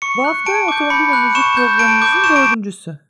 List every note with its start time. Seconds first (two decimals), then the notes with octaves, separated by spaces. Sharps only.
0.02 C#6 C#7
0.24 F#6
0.46 A5 D7
0.68 D6 G6
0.90 B5 C#7
1.13 F#6
1.35 C#6 E7
1.57 G6
1.79 A5 D7
2.02 D6 G6
2.24 C#6 E7
2.36 D7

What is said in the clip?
Bu hafta otomobil ve müzik programımızın dördüncüsü.